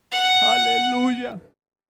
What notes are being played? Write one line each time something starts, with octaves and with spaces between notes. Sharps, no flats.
F#5